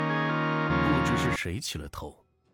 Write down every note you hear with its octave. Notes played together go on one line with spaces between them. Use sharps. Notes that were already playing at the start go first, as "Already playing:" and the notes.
Already playing: D#3 A#3 C#4
G#4
F4
D#2 C#3 F3 A#3 C#4
F#4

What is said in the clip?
不知是谁起了头，